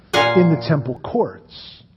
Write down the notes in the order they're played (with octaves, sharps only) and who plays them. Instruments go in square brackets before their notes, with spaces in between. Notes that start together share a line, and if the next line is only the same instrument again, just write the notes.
[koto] A#2 F5 F#5 G#5